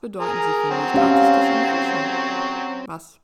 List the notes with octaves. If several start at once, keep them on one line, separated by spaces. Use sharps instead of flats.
G#4 A#4
F#3 C4
C#4 G4 F5